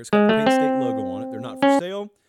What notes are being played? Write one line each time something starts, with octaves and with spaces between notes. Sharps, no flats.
G#3
A3
C4
C#4